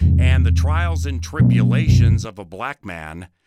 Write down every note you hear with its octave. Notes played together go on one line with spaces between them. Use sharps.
E2 G2 C3
B2 F#3 A#3 C4
B1 F#2 B2 F3